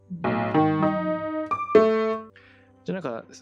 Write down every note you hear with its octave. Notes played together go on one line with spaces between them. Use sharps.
B1
D#3
D#4
D6
A3